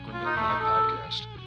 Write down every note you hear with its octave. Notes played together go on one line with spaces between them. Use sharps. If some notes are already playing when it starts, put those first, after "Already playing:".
F4
D#4
A3
D#4
A4